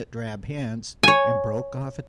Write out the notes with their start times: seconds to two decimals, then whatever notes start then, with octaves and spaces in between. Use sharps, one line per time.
1.03 C#5 G#5